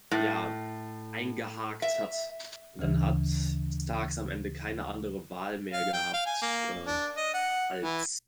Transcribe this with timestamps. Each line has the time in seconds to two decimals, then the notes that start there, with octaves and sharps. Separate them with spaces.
0.11 A2
1.82 E5
2.79 D2 C#3 E3
5.73 F5
5.93 G5
6.13 F5
6.26 G#5
6.42 A#3
6.87 D4
7.17 D#5
7.34 F#5
7.83 E3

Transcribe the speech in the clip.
ja, eingehakt hat. Und dann hat Starks am Ende keine andere Wahl mehr gehabt, äh, als